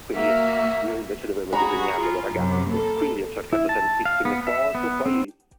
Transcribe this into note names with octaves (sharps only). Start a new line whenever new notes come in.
A#3 F#4 E5
F#4 G#4 A#5 B5
F4
F#2 C3
A#3 A4
E4
A5
F5
B3
E5
B3
C4